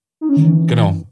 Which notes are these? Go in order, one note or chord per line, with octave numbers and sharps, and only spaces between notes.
D#4
C#4
D#3
E3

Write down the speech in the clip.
Genau.